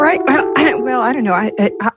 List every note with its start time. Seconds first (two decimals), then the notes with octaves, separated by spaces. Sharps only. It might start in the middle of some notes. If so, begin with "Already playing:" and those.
Already playing: F4 G4
0.16 E4 F#4
0.38 G4 A4
0.61 F#4 G#4